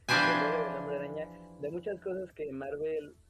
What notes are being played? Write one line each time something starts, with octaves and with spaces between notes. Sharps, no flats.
E3 F3 D4 G4 C5 G#5